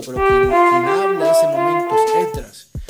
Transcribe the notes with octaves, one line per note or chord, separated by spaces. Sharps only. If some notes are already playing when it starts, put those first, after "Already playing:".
G4
F4
G4
E4
F4
A4